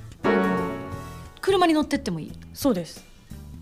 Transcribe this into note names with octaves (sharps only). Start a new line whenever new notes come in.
C#4 F#4 A4 A#4 C#5